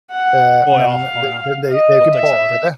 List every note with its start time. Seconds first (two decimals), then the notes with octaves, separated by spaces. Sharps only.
0.11 F#5
0.92 F5
1.72 D#5
2.13 E5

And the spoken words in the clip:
Eh, Å ja, men ja. det, det, det er jo Godt ikke bare eksempel. det.